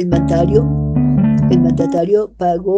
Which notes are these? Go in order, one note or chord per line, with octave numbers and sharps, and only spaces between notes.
D2 C#4
D3
D2 B3
G3
A3
D2 A3
B3
C#4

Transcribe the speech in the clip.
el mandatario, el mandatario